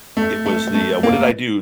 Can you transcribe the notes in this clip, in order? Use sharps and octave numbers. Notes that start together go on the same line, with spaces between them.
A3
A3
A3
A#3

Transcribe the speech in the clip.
It was the uh, what did I do?